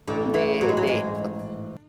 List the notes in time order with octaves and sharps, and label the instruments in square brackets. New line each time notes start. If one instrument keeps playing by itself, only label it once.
[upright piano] A1 [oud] D3
[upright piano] A1 [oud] E3
[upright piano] A1 [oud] F#3
[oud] G#3
F#3
[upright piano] G#2 [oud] G#3
[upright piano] A1
A1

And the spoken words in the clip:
de, de esto.